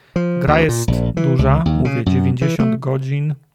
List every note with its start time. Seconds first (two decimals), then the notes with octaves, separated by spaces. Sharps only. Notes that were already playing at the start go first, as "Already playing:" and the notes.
0.16 F3
0.47 D2
0.69 A#2
0.88 A#1
1.17 E3
1.39 C#2
1.66 D#2
1.85 C#3
2.06 F#2
2.42 E3
2.60 A3